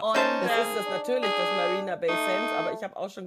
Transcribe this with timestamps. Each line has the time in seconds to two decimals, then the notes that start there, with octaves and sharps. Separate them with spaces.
0.15 C#4 D#4 C5 A5
0.49 D#3 G#4
0.86 D4
1.23 G#4
2.08 A3 D#4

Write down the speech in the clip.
Und, es ähm, ist das natürlich, das Marina Bay Sands, aber ich habe auch schon